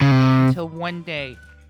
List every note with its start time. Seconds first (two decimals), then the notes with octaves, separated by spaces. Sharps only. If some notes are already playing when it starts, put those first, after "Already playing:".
0.01 C#3
0.11 C3